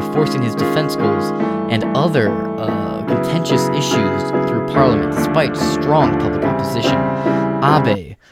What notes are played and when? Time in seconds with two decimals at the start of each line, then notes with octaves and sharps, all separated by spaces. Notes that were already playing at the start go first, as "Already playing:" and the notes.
Already playing: D#3 G#3 C#4 F4 G#4
0.14 D#3 G#3 C#4 F4 G#4
0.57 D#3 G#3 C#4 F4 G#4
0.98 D#3 G#3 C#4 F4 G#4
1.40 G2 E3 A3
1.82 G2 E3 A3
2.23 G2 E3 A3
2.65 G2 E3 A3
3.07 C#3 F#3 B3 E4 G#4
3.49 C#3 F#3 B3 E4 G#4
3.91 C#3 F#3 B3 E4 G#4
4.33 C#3 F#3 B3 E4 G#4
4.74 D#2 D3 F3 A3 D4
5.16 D#2 D3 F3 A3 D4
5.58 D#2 D3 F3 A3 D4
6.00 D#2 D3 F3 A3 D4
6.42 C#3 E3 G3 C4 E4
6.84 C#3 E3 G3 C4 E4
7.25 C#3 E3 G3 C4 E4
7.67 C#3 E3 G3 C4 E4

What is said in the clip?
forcing his defense goals and other uh, contentious issues through parliament despite strong public opposition. Abe